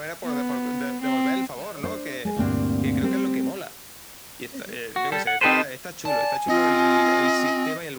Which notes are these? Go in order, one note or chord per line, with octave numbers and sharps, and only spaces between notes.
B3
C4
D4 C5
G#3
D2 G2 A#2 C4 D4
G3 C4 C5
F#4
G3 A4
F#5
C4 D#4 G4 A4 B4 C5
D5 G#5 A5
C4 F4 D#5